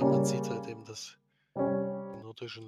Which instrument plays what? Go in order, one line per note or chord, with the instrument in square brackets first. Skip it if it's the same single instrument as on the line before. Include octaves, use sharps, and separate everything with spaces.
[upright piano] C#3 G3 A#3 C#4
C3 G3 C#4